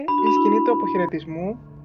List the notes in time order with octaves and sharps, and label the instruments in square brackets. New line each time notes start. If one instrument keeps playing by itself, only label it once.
[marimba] D4 [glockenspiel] B5
[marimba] F#4
[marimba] D4 [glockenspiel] B5
[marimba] E4